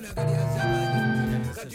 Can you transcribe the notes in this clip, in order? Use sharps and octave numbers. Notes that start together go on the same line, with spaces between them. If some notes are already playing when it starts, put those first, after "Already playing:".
A#2 D3 E5 A5
B2 G#3 F4 G5
C3 A3